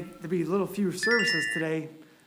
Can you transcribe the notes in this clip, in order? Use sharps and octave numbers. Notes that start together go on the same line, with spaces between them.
A6
B6
F7
A#6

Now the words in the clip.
there'd be a little fewer services today